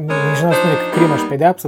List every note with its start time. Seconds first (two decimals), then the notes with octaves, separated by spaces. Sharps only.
0.09 C#3 G#3 C4 G#4 A#4 C#5
0.51 F3 D4 D#4 C5
0.93 G3 A#3 B3 D#4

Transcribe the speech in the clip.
nici n-ar spune că crimă și pedeapsă,